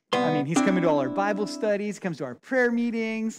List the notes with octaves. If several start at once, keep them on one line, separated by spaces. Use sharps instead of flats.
C2 B3 C6
C4 D4 E4